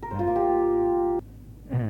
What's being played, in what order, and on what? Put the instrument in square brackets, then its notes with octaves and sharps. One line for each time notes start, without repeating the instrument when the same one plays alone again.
[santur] A#4
C5
F4
A#3
G4